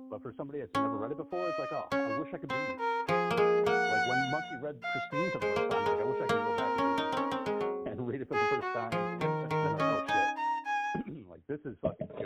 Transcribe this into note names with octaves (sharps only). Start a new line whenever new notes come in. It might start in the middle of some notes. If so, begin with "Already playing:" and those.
Already playing: C4
C#4
D#5
C#4 C#5
C4 C5
A#4
F3 G#4
A#3
G#3 G#4
A#3 F#5
F5
C5
G#3 C5
A#3
A#3 A#4
G#3
A#4
A#3
C4
C#4
D#4
C4 C#4
C4
G#3
F#3
G#4
F#4
F3 G#4
D#3 A#4
D#3 A#4
C#4 D#5
D#4 G#5
A#5
G#5